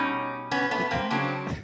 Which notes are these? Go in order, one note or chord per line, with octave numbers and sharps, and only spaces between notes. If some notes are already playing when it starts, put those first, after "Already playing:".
Already playing: B2 G3 C#4 D#4
B3 C#4
A3 B3
A#3 C4
C#3 F#3 C4 D4